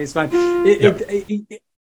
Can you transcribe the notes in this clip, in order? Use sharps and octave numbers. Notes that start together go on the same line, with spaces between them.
F4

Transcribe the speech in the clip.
It's fine. It, yep. it, it,